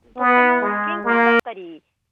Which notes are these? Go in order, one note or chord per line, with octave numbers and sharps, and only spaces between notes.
B3
G#3
A#3